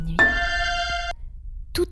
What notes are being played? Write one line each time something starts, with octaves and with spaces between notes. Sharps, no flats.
F5 G6 A6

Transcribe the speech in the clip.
nuit. Tout